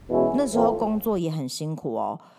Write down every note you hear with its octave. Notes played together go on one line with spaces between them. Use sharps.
E2 B2 G#3 C#4 E4
A2 E3 A3 C4 F4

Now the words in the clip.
那时候工作也很辛苦哦，